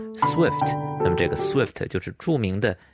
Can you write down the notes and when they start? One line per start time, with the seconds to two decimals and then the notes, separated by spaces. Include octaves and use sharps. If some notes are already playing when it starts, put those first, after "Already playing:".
Already playing: A3
0.22 D3 B5
0.61 D3 G5
1.00 F#3 A4
1.38 F#3 G4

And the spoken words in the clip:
Swift。那么这个 SWIFT 就是著名的